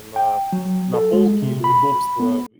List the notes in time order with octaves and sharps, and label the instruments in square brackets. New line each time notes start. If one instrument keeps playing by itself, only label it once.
[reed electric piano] G5
F#3
A4
G#3
C3
B5
B3